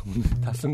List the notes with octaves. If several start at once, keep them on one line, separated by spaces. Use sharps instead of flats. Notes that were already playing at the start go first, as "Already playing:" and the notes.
C#3
B2